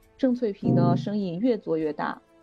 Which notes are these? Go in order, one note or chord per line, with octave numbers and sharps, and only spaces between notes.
C3 D#3 F#3 A#3